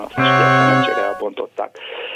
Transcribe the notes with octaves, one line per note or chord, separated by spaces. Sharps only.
C3 C4 C#5 F#5